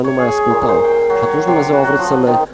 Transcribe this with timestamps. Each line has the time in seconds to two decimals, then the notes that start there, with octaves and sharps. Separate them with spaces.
0.04 C#5
0.19 G#4
0.50 A#2
0.69 C5
0.84 G5
1.10 F#3
1.23 C#5
1.47 C3
1.73 F#4
1.85 F#3
1.99 F3
2.27 D#3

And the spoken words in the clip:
nu mai ascultau. Și atunci Dumnezeu a vrut să le